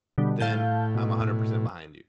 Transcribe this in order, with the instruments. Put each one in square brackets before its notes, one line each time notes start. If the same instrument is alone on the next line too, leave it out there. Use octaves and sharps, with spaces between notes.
[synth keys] B2 D3 G3
[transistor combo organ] A2 [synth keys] F5 A5 G6
[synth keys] B2